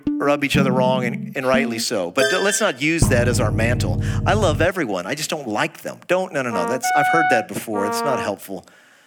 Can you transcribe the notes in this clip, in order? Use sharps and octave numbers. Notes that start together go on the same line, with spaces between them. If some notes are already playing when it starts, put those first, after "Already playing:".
D4
C#3 F#3 G3 A3
A#3
G#4 C5 E5 G6 A6
F#1 G#2 B2 D#3
A#3
F#5
A#3